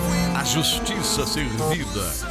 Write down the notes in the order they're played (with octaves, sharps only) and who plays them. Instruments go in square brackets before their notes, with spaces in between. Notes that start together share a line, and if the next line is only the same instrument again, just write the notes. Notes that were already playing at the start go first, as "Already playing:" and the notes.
Already playing: [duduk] F3 [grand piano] A#3
[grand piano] B3
B3
A#3
A3
G#3
A3
[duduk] D#3